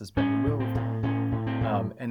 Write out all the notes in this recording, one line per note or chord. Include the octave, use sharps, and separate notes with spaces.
A2 C#4
A2
C4
A2
A2 C#4
A2
C4
A2